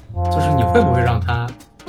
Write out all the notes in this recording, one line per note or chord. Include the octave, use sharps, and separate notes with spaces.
F2 F3